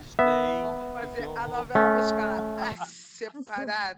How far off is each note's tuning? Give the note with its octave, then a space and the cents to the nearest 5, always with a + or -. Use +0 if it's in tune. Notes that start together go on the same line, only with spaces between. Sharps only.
B3 +0 E5 +0
A3 -25 C#4 +0